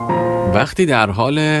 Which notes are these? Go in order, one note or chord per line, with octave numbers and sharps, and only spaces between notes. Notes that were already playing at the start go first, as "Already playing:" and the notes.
Already playing: A#2 C6
F3 A#5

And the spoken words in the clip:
وقتی در حال